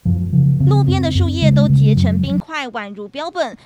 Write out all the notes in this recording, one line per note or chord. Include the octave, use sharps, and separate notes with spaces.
F#2 F3
C#3 F3
C#3 C4
F#2 C4
F#2 C4
C#3 G#3
C#3 G#3
F#2 F#3
F#3